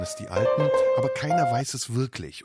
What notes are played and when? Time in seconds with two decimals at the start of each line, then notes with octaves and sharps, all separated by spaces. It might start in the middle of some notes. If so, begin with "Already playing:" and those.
Already playing: D#5
0.36 C5
0.45 D5
0.60 C5
0.74 C5
1.30 F5